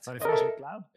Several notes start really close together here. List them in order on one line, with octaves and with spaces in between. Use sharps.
D#5 A#4 A4 E5